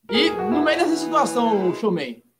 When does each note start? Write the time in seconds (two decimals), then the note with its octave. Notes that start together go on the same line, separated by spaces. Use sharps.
0.09 A#4
0.14 B2 G#4
0.27 G#4
0.39 F#4
0.51 E4
0.88 E3
1.53 A#3
1.62 G#3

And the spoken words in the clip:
E no meio dessa situação, showman,